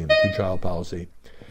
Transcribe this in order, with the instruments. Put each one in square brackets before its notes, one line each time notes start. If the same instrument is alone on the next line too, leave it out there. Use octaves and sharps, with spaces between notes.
[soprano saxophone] D#5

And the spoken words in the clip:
and the two child policy.